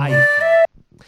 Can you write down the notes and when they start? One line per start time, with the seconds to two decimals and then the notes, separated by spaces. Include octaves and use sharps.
0.08 D5
0.41 E5